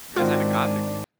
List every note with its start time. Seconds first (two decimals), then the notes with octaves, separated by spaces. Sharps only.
0.16 G#2 D#3 G#3 C4 D4 F4 F#4
0.53 G#5